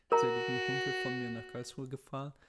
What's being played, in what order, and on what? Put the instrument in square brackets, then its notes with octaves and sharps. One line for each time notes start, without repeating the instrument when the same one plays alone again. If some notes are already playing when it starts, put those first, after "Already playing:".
[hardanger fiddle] F#4 [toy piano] A#4 A#5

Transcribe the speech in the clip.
sehr guten Kumpel von mir nach Karlsruhe gefahren.